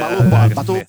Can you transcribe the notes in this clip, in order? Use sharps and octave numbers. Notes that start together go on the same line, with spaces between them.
B2
F#3
A2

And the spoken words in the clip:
Mä, mä ja lupaan, mä tuun niin.